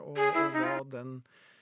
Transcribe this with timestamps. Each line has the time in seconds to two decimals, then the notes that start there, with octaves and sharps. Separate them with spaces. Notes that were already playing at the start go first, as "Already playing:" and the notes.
0.16 G#4
0.34 E4
0.52 D#4
0.63 F4